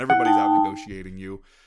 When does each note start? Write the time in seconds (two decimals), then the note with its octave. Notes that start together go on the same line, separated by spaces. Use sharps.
0.10 E4 F#5
0.25 D#4 G5 A5